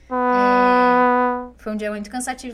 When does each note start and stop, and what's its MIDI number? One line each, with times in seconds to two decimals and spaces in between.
0.12 1.50 59